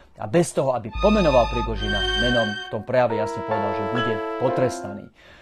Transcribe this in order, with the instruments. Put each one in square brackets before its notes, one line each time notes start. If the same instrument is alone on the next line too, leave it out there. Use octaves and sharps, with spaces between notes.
[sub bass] G#1 [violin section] A5 D#6
[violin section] F#4 G6
[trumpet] E4 [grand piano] A#4
[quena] A4 [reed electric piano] C#5 F5 A5
[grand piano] E6 G#6 F#7
C4 F4 C5